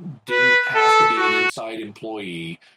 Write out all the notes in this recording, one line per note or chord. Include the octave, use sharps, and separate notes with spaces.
B4
A4
F#4